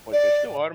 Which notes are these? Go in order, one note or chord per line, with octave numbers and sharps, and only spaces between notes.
D5